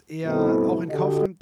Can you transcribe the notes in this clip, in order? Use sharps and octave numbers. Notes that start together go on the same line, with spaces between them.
G2 B2 A3 C4 E4
D3 F#4 G4 A4 D#5